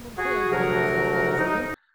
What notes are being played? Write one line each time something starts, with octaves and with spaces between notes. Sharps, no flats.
F#4 G#4
D2 C3 F3 F#3 F#4 A#4
D#4